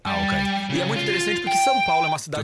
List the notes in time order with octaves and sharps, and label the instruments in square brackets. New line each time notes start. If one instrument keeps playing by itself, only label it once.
[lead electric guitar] G3
C#3
F4
G5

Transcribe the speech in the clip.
Ah, ok. E é muito interessante porque São Paulo é uma O cidade.